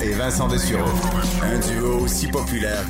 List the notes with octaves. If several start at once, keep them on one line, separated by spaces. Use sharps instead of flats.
A#2 F3 F#3